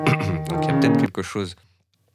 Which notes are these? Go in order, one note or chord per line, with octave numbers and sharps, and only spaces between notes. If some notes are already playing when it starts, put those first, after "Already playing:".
Already playing: D#3
F3
D#3
C#3
A#2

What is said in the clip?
Donc il y a peut-être quelque chose